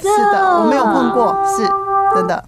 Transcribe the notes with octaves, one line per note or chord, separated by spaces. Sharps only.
G4
G4
A4
E4
G4
G4
A4